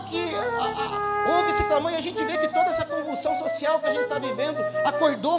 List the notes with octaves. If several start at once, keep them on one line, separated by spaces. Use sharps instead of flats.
A4
G#4
B4
A#4
A4
A4
G#4
A4
D#5
F#5
E5
D5
F5
F#5
E5
D#5
D#5
B4
A4
C5
D5
D#5
D#5
D5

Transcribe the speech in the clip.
que a, a, houve esse clamor, e a gente vê que toda essa convulsão social que a gente está vivendo acordou